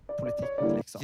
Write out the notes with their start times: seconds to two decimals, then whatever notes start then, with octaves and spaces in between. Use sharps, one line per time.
0.09 D5
0.26 D5
0.43 C#5
0.58 D3 G3 A#3 E4 D5